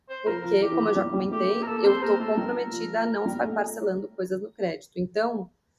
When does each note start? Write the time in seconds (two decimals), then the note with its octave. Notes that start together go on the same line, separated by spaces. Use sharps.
0.09 C5
0.27 F3 A#4
0.44 F3
0.61 E3 G4
0.72 E3
0.80 F3
0.96 G3
1.14 G3
1.31 A3 G4
1.50 A#3
1.62 A#4
1.67 A#3 A4
1.84 C4 C5
2.02 A#3 A#4
2.20 A3 A4
2.37 G3 A#4
2.72 F3
3.26 G3
3.43 A3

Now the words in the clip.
Porque, como eu já comentei, eu estou comprometida a não ficar parcelando coisas no crédito. Então,